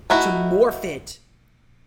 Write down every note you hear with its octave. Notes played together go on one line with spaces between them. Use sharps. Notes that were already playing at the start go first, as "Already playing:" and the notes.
A3 D#4 E4 F#4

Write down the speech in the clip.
to morph it